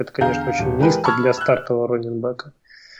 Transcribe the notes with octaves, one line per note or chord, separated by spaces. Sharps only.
E2 D3 G#4 F5 A#5 G6
D#1
E3 G#3 G4 G#4 A#4 B4
A5 B5 C#6 E6 F6 G#6
E6 F#6